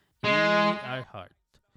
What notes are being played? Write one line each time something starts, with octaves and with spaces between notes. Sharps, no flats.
G#3